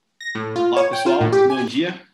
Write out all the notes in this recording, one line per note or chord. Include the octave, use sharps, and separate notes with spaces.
A#6
A2
F4
C#5
G5
F4
A2
G4
G#5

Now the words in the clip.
Olá, pessoal. Bom dia.